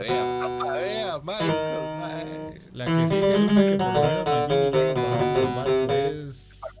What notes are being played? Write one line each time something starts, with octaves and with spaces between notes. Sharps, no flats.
B2
E3
D#3
E3
G3
G3
G#3
G#3
G3
F#3
D3
D#3
D3
C#3
C3
B2
A#2
B2
C3
B2
C3
C#3